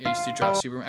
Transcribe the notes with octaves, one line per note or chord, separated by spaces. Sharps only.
F4
G3